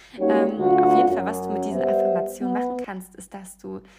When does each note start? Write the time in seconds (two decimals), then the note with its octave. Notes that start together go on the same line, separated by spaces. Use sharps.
0.18 G3 A#3 C#4 D#4 F#4 C#5
0.58 D2 F4 F#4
1.08 F#2
1.72 G3 B3 C5 E5
2.40 B3